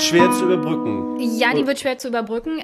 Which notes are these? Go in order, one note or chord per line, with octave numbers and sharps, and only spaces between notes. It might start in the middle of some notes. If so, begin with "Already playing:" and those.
Already playing: D#4
B3